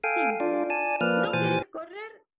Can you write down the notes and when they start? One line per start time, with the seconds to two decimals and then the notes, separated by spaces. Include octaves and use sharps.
0.04 A4 F5 G5 G#5
0.40 D4 F4 D5
0.70 D5 G#5 A5
1.01 F3 A#3 B4 D5 F6
1.33 A#2 E3 C5 G#5 A6